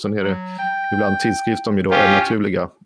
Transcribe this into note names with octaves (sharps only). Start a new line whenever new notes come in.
F#3
G5
C#4 F4 G4